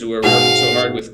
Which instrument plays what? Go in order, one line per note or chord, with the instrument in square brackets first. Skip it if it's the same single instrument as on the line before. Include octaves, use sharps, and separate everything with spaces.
[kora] G#2 B2 [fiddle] F5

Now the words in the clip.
who are working so hard with